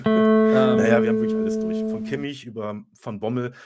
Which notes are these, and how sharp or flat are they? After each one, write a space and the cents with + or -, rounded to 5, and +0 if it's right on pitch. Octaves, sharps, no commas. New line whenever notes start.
A3 -10